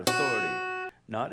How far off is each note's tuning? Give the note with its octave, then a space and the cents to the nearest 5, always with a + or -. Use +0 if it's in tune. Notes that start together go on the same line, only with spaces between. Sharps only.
F#4 +0